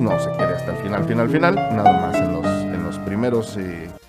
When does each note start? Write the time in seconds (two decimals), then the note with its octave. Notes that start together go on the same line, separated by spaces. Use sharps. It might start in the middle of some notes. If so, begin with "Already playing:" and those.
Already playing: E3
0.10 C3 D5
0.39 C3 D#5
0.69 A3
0.97 E3
1.28 C#3
1.56 C#4 F5
1.85 G#3 F#5
2.14 D3 E5
2.43 G2 D#5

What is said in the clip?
no se quede hasta el final, final, final, nada más en los, en los primeros